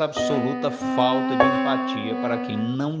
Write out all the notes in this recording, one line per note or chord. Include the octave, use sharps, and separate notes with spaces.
B3 D#5
C4
C#5
B3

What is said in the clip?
absoluta falta de empatia para quem não